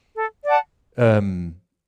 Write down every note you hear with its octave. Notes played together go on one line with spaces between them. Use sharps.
A4
D5 F#5 A5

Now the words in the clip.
ähm,